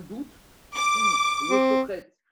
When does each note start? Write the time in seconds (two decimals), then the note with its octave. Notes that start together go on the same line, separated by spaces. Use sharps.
0.77 D6
1.51 C4